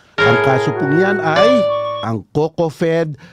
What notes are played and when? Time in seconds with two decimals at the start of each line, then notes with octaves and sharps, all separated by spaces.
0.18 A2 G#4 A#4
0.74 F#4
1.36 D5
1.69 C#6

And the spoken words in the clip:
Ang kaso pong yan ay ang COCOFED